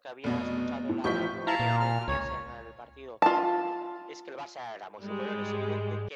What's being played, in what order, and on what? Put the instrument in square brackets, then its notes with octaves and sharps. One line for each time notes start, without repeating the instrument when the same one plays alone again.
[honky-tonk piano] F1 B2
[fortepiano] A2
[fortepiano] A1 F3 [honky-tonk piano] C#6 G6 B6
[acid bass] E4 [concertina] F5 A5 A#5
[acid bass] A#2
[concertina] F6
[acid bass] C#2 [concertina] C#5
[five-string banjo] F4 A5
[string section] G#2 G3 G#3